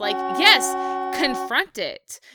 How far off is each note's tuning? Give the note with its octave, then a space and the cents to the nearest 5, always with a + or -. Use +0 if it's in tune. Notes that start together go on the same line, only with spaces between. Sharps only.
C#4 +0 F#4 +0 F#5 +40